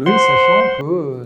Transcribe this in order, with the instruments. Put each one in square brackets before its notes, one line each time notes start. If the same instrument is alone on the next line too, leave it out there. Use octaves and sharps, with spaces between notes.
[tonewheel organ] C5 F#5 C6